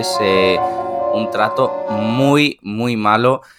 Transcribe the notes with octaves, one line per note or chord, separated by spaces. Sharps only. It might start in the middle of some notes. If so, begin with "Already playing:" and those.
Already playing: F#3 F5
F4
C#5
F#3 D5
F#3 F#5
F#3 F5
F4 D5
F#3
F#3
D4
D4
D4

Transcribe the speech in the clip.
es eh, un trato muy, muy malo,